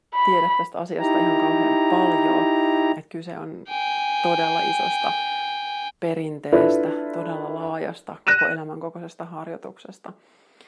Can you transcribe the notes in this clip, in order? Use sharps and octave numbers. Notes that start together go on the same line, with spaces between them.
B5
D#4 E4 G4 A#5
G5 G#5
D4 E4 F4 A4 B4
F#6 A#6 D#7 E7